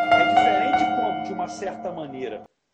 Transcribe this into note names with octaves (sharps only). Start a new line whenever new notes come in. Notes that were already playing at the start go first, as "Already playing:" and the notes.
Already playing: F5
F5
F#5
F#5